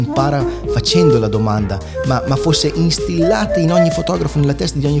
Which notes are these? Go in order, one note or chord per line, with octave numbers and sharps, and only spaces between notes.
D4
E4
F4
G#4
A4
C5
C5
G#4
A4
G#4
G#4
D5
E5
D5
E5